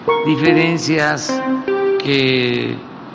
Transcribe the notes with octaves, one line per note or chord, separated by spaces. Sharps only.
A#4 C#6
F4
C4
G4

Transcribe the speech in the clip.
diferencias, que